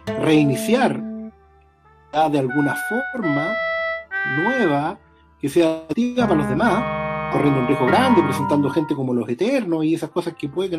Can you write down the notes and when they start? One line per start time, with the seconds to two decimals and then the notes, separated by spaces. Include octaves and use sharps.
0.07 A3
2.50 F#5
3.23 E5
4.12 G4
6.20 C#2 G#3
6.66 D#3 D#5 C#6
7.32 F4 G4
7.87 G2 A#5 B5 F6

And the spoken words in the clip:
reiniciar de alguna forma nueva que sea activa para los demás, corriendo un riesgo grande, presentando gente como los eternos y esas cosas que puede que